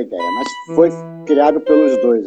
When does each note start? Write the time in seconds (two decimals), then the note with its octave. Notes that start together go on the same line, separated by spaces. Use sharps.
0.20 B5
0.68 E3
1.27 A#4
1.67 C5